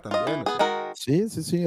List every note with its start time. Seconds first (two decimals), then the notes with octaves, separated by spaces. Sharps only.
0.11 F4 D#5
0.27 E3
0.46 B3 G#4
0.59 D#3 G#3 F#4 A#4